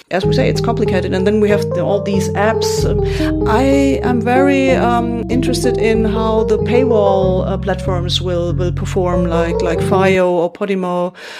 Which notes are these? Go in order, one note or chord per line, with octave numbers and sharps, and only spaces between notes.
A1 G2 D#3 G3 G#4
G4
E2 B2 G3 G#4
A4
G2 D#3 G#3 A#4
C5
D5
F#2 D#3 G3 A4
A4
G#4
A4
G1 F2 C3 D#3 G#4
G4
D#4
C#2 B2 G3 G#4
G#4
G2 E3 G#3 G4
F#4
C2 A#2 F#3 F4
E4
G1 F#2 D#3 G#3 E4
F4
G4
G#4
B1 A2 F3 G#3 G4
A#4
A#4
F#2 D#3 G#3 G#4
G#4
A4
B4
C5
C2 C3 F3 G#3 C#5
G#1 F#2 C#3
G#1 F#2 C#3
B1 A2 F3 C#5
B4
A4
A#4
G2 D3 F3 G#3 G4
F#4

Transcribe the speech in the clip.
As we say, it's complicated. And then we have the, all these apps. Um, I am very um, interested in how the paywall uh, platforms will will perform, like like FYEO or Podimo.